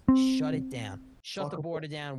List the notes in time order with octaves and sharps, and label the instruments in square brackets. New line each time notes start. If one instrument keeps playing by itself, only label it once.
[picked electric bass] C4